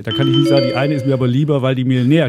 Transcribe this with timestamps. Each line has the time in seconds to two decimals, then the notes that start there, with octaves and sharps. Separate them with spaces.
0.11 E4
0.22 E4
0.34 E4
0.45 C#5
0.57 C5